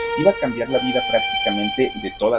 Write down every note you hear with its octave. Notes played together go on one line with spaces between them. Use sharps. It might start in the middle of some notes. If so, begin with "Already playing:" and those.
Already playing: A#4
G5